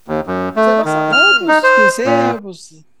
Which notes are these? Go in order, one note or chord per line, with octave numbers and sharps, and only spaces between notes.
D#2
F#2
A3
D#3
F6
D#4
C5
A#2